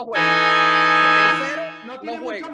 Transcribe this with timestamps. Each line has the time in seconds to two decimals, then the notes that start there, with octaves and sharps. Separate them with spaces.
0.14 E3 D#4 A4 D#5 G#5